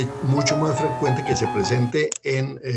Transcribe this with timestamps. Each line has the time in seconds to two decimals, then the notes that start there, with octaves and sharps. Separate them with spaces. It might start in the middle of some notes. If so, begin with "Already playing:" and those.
Already playing: A1 C#3
0.09 E1
0.29 E1
0.37 E5
0.47 E2 D#5
0.66 E2
0.77 A5
0.86 B2
1.05 C#2 G#5
1.26 B3 G5
1.44 B2 G#5
1.63 A1 G#5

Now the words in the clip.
mucho más frecuente que se presente en